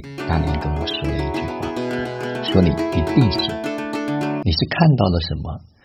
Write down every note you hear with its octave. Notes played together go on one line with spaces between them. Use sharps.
C#3
F#3 A3 D4
C#3
F#3 A3 D4
A3
E4 G#4
A3
E4 G#4
F#3
B3 E4 G#4
F#3
B3 E4 G#4
B2
G#3 B3
B2
G#3 B3
A3
E4 G#4
A3
E4 G#4
F#3
A3 E4
F#3
A3 E4
A3
D4 A4
A3
D4 A4
D3
F#3 A3